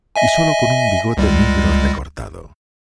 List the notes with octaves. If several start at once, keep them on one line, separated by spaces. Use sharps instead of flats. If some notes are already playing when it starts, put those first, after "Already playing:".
D#5 E5 G#5
C#2 G3 G#3